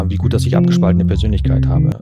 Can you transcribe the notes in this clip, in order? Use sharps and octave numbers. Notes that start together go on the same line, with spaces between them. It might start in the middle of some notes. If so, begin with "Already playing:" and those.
Already playing: F2
C3
F3
F2
C2
C3
D#3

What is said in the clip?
wie gut, dass ich abgespaltene Persönlichkeit habe.